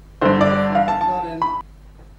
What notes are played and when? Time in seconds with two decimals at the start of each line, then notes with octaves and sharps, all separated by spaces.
0.21 G2 D3 C5
0.41 D5
0.75 F5
0.88 A5
1.01 A5
1.42 B5